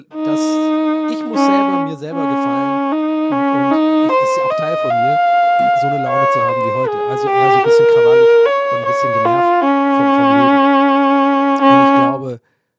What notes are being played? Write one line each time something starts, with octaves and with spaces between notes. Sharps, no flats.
D#4
C#4
C#4
D#4
C#4
D#4
C5
D#5
F5
C#5
C5
G#4
G4
A#4
C#5
C#5
F4
C#4
C#4